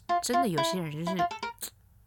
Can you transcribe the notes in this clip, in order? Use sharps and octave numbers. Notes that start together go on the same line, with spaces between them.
F4
F4
E4
E4
F4
A4
A#4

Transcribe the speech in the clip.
真的有些人就是